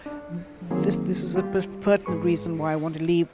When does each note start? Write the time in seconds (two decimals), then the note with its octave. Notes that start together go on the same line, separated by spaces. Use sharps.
0.06 D4
0.71 D#3 F#3 A#3 C4 G#4
1.34 G3 F4 G4
2.06 G#2 G#4 B4 C#6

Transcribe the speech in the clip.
this this is a per- pertinent reason why I want to leave.